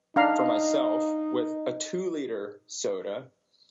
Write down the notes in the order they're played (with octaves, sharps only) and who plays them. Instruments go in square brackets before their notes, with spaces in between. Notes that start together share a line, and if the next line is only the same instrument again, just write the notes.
[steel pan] D4 F5 A#5 [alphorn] D#4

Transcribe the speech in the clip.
for myself with a two liter soda.